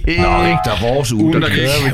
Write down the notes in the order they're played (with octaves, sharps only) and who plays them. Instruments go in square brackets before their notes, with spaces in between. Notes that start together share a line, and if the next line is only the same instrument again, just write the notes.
[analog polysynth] E5 F#5 G#5 A5 C6 D#6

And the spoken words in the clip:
Nå, ikke der er vores uge, Ugen, der der gik.